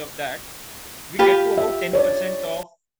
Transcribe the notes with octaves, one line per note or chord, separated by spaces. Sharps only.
F4 G4 B4
E5
C#5 D5